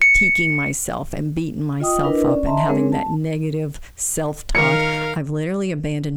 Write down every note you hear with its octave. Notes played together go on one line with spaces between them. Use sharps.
C#7
F4 D#5 G5 D#6
D4 E4 A#4 B4 D#5
C#4 D5
D#5 E5 A5 A#5 C6
G#3 C4 D4 G#4 A#4 C#5
A5
D#3 A#4 F5 C#7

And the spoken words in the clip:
critiquing myself and beating myself up and having that negative self talk, I've literally abandoned